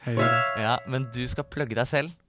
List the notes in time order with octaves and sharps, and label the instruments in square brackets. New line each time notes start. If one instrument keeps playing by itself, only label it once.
[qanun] C#5 E5 F5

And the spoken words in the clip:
Jeg gjør det. Ja, Men du skal plugge deg selv.